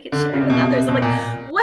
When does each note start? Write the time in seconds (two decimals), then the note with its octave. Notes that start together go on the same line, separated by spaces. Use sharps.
0.12 D3
0.33 C#3
0.41 C3
0.50 B2
0.57 C3
0.75 C3
0.88 B2
1.02 A#2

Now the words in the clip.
can share it with others. I'm like, what